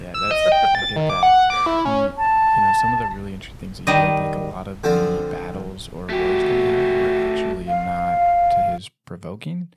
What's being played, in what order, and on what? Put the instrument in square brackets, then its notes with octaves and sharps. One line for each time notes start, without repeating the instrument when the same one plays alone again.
[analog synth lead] E6
D#5
G5
A6
D#3
D6
F#5
D6
E4
C#4
[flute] A5
[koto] D#3 G3 D#5
[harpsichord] D3 F3 C4
[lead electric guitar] A3 G4 [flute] F#4
[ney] F5